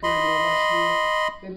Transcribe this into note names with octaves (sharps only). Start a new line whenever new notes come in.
D#5 B5 C6